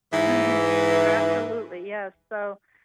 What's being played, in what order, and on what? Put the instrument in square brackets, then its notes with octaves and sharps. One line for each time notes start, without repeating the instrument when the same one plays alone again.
[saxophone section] G#2 E3